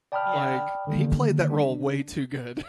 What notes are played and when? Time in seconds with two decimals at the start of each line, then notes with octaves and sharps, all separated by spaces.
0.12 D5 G5 A5 B5 D#6 F6
0.87 D3 D#3 G3 A#3
1.50 D4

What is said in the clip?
yeah. Like he played that role way too good.